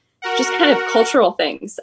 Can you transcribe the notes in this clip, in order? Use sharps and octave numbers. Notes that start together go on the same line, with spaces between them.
F#4 A#4 F#5